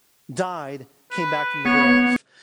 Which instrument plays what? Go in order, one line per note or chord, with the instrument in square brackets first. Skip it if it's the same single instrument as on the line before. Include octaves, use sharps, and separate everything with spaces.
[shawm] B4
[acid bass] B3 [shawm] C#5